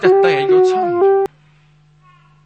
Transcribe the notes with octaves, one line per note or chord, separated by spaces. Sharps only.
F#4
G4
F#4
F4
G4